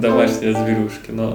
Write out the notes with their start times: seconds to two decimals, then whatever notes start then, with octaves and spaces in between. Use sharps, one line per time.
0.09 C4 E4 A4 C5
0.55 D4 G4